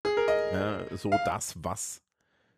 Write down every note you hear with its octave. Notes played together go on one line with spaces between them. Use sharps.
G#4
A#4
D#5
F5